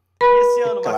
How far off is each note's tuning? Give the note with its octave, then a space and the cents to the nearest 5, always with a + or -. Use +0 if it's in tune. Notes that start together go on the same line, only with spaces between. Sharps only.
B4 -35 B5 -10